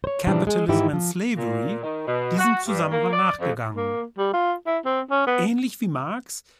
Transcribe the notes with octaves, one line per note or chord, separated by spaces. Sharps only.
C5 C#5
A#2 C#3 E3 F3 G3 D4
G#3 G#4
G#2 E3 D#4 E4 G4
F3
A#2
D#3
B2
F#4
G2
A#3
D5
F2
A#3
G3
F4
E4
C4
C#4
B3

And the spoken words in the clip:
Capitalism and Slavery diesem Zusammenhang nachgegangen. Ähnlich wie Marx